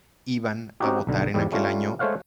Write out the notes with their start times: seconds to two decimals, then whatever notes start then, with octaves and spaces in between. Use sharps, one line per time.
0.80 C4 C#4 D#4 F#4 G4
1.07 B1 D3
1.34 E2 G#2 G3
1.52 G3 A3 C#4 F4
1.99 G#3 A3 C5 C#5 F5 F#5